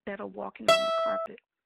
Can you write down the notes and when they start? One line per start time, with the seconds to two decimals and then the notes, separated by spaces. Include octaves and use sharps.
0.68 E5